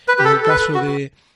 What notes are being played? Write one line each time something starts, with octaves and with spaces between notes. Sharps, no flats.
B4
G4
A4
A4
B4
F#4